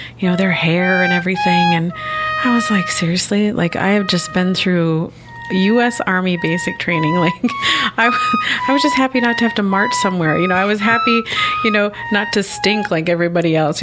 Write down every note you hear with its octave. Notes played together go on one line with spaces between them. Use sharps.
E5
G5
G#5
D#5
D#5
A#5
A#5
B5
C#6
D#6
B5
A#5
B5
D#6
E6
D#6
A#5
G#5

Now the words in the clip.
you know, their hair and everything. And I was like, seriously? Like, I have just been through U.S. Army basic training. Like, I, I was just happy not to have to march somewhere. You know, I was happy, you know, not to stink like everybody else.